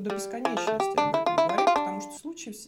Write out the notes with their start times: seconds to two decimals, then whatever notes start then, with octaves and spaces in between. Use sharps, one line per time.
0.10 G3
0.45 E3
0.57 F3
0.67 A3
0.80 G4
0.98 D4
1.14 E4
1.26 F4
1.38 E4
1.49 F4
1.58 G4
1.67 F4
1.76 D4